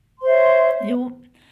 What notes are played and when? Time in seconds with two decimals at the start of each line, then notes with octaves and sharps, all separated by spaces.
0.18 C6
0.22 C5
0.27 E5
0.31 C#5